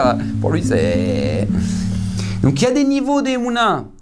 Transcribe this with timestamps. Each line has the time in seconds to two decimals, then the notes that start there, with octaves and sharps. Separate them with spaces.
0.04 G#2 A3 C#4
0.34 G#2
0.64 G#2 C4
0.73 A3
0.82 G#3 C4
0.94 G#2 G#3 C4
1.24 G#2 C4
1.32 A3
1.40 G#3
1.49 F#3 A3
1.55 G#2
1.84 G#2
2.14 G#2
2.44 C#3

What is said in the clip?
Pour lui, c'est. Donc il y a des niveaux d'émouna.